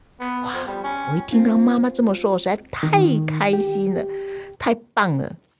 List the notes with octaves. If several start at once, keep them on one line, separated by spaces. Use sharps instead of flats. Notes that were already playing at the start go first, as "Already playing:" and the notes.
B3
F2
G3
C#4
C4 F4
D#3
G4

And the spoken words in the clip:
哇！我一听到妈妈这么说，我实在太开心了，太棒了。